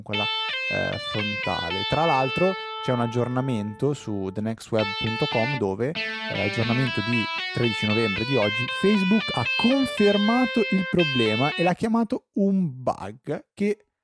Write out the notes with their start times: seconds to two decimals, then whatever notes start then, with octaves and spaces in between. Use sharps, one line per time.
0.15 A4
0.49 D5
0.54 C5
0.93 D5
1.14 B4
1.19 C5
1.44 B4
1.71 A4
4.80 A4
5.07 A4
5.32 D4
5.96 A3
6.35 G3
6.62 A3
6.87 E4
7.13 E4
7.38 F#4
7.64 A4
7.90 A4
8.16 B4
8.42 C5
8.68 C5
8.94 B4
9.20 D5
9.46 C5
9.71 D5
9.98 C5
11.00 C5
11.26 A4
11.52 F#4